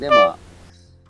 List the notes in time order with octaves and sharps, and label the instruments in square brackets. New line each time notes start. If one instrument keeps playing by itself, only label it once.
[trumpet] D5